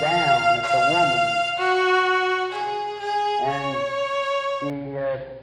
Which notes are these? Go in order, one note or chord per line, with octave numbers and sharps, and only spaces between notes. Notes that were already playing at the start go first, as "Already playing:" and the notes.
Already playing: F5
F5
F#4
G#4
G#4
C#5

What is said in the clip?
down. It's a woman. And she is